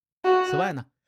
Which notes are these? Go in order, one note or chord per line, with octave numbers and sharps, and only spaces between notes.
F#4